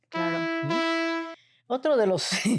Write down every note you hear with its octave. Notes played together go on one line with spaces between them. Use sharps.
E4
E4